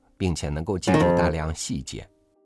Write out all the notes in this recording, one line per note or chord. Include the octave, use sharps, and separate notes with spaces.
F#2
D#3
F2